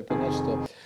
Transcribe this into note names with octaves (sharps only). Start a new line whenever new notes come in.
F1 F2 D#3 G#4